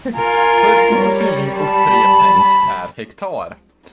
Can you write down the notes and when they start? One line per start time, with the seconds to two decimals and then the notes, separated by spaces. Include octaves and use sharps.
0.15 F4 A#4 G#5
0.95 G3 C#5
1.58 A5 B5